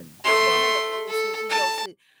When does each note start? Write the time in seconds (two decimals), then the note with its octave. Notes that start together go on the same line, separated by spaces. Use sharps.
0.24 A3 C6
1.08 A4
1.50 A5